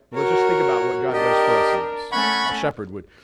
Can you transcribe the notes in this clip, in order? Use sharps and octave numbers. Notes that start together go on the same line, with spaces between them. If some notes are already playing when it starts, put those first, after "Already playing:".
F#4 A#4 C#5
D4 G4 A#4 D#5 G5
A3 C#4 F#5 B5 C#6